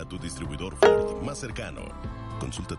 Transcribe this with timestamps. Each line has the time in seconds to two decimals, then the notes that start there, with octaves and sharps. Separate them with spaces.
0.83 G#3 A#4